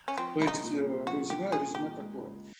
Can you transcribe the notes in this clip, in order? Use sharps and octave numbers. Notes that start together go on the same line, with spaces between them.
C#4
F3 C4
C2 E4
D#4
A#2
A#3
F3 F#4
C2 G4
A#2 G#4
A#3 G4
G#3
C#2